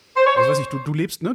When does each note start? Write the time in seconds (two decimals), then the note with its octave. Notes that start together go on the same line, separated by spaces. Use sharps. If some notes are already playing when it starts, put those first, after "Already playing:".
0.17 C5
0.26 C#5
0.36 C5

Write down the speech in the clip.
Also weiß ich, du, du lebst, ne?